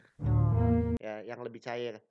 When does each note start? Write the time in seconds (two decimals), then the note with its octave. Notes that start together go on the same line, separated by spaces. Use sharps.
0.21 G1 D2 A2 D3
0.53 E2 A#3